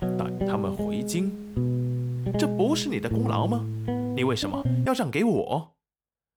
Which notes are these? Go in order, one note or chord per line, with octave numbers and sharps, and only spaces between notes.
B2 F#3
G3
G#3
B2
G3
G#3
A2
B3
D4
C#4
B2 C4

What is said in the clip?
带他们回京，这不是你的功劳吗？你为什么要让给我？